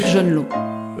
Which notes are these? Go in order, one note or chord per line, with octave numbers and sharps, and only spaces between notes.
A3 B3 C#4 C5 E5
A2 D#5 F5 C6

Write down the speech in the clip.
John Law.